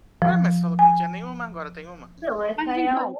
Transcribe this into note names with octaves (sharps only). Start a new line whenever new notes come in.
F3
G#5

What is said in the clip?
Ué, mas você falou que não tinha nenhuma, agora tem uma. Não, essa Mas é a não.